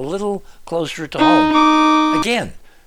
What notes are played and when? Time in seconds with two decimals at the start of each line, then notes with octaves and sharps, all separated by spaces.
1.19 D#4
1.53 D#4 D6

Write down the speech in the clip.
little closer to home. Again,